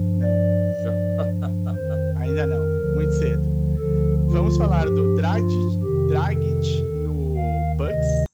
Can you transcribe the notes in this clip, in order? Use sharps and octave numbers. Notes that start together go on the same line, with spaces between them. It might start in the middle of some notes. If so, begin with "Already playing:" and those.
Already playing: G2 F3
D5
G2 F3
F2 D#3 C5
A#4
D2 D3 F3
D2 D3 F3 A4
F4
G2 F3 G4
F4
F2 C3 D#3 G4
A4
D#2 D#3
F5
D2 C3 D#3 D#5